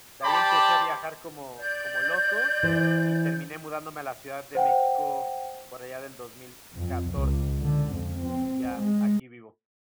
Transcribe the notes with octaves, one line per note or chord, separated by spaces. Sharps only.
G4 C5 D5 A5 B5 D6
D5 G6
E3 C5
C5 F#5 G5
F2
C#2
D3
F2
C4
G#3